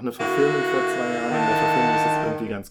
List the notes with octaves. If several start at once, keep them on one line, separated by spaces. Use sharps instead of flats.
D3 A#3 E4 F#4
D#3 F#5 A5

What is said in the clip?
eine Verfilmung vor zwei Jahren und in der Verfilmung ist es irgendwie ganz